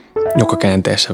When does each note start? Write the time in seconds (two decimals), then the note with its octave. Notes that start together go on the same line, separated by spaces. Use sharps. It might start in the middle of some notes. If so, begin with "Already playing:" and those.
0.16 A4
0.25 E5
0.35 E4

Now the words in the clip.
joka käänteessä